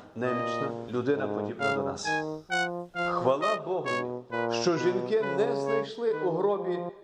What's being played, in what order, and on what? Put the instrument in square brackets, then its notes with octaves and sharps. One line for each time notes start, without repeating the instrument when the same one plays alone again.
[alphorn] A#2 [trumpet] D#5
[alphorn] G#2
[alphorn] C#3 [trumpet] F5
[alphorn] D#3 [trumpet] G#5
[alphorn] F3 [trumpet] F#5
[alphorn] F3 [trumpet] F5
[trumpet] D#5
[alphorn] B2 [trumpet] C#5
[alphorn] A#2 [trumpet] B4
[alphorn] B2 [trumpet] B4
[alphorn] C#3 [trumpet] B4
[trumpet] C#5
[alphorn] D#3 [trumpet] B4
[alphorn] F3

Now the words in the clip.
немічна людина, подібна до нас. Хвала Богові, що жінки не знайшли у гробі